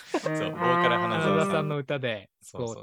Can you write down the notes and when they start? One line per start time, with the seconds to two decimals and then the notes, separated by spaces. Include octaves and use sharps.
0.24 D#3
0.57 F3
1.23 G3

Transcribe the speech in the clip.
そう、ボーカル花花澤さん。田さんの歌で救そうおうと。